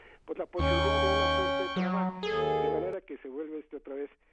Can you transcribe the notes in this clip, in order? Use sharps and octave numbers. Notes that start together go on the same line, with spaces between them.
D#2 C#4 G5 C#6
F#3
D#2 G#4 A4